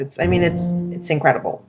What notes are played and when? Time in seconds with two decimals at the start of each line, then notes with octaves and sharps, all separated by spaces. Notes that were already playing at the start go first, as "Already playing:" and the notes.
0.24 F#2
0.30 A#2
0.37 D3
0.44 E3
0.50 F3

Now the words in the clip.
It's I mean it's it's incredible.